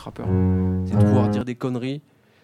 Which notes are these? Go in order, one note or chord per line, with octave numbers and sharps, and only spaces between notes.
F#2
G#2